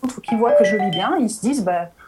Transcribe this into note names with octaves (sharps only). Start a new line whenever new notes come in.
G#5
D5
B6
F#5
G7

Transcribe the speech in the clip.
ou qu'ils voient que je le vis bien, ils se disent bah